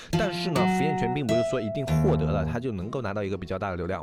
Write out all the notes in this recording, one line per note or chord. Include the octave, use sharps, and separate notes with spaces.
F3
F#3
E5
D#2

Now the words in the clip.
但是呢，浮现权并不是说一定获得了，它就能够拿到一个比较大的流量。